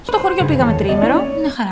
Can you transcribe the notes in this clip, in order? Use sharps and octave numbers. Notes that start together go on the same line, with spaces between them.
B4 C5
G2 C#3 G#4 B4
E2 D#3 A4 C#5 A5
B3 D5 D#5
A3 A#3 C#4 E4 C#5 D5
C#5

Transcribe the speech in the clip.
Στο χωριό πήγαμε τρίμερο. Μια χαρά.